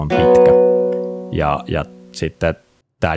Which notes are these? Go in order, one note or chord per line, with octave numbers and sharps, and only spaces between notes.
F#3 B3 F4